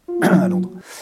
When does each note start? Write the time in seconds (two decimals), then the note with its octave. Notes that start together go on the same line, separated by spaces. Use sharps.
0.08 F4
0.19 A#3
0.30 F#3